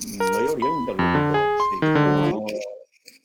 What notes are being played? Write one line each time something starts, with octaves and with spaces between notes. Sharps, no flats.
A#4
B5
F2
D3
G#4
C6
D#3
D3